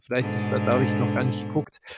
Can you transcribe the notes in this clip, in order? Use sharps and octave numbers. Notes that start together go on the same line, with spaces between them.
G#2 B2 D3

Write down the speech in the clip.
Vielleicht ist da, da habe ich noch gar nicht geguckt,